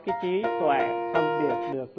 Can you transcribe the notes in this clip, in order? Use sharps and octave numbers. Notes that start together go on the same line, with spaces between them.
F5 A#5
F4 A#4
F4 A#4
F4 A#4
F4 A#4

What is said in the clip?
cái trí tuệ phân biệt được